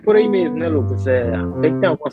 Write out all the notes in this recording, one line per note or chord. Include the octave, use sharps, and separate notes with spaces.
B3
G2
F2
C3